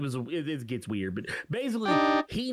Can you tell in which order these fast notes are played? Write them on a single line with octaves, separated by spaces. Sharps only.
G4 D4 D#4